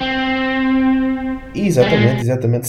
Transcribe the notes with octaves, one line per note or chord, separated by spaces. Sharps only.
C4
G3
G#3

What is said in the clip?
Exatamente, exatamente.